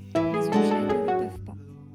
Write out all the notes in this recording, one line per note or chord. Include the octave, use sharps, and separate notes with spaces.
E3 E4
G#4
G#3 D4 F#4 A4
A4
F#2 G#4
F#4